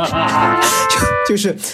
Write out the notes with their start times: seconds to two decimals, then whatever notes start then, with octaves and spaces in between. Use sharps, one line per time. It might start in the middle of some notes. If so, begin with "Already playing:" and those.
0.11 A2 G#3 C4
0.40 F4 A4
0.70 A4 C5
1.00 B4 D5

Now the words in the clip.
就就是